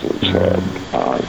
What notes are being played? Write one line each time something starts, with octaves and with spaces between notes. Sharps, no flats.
F#2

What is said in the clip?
It's,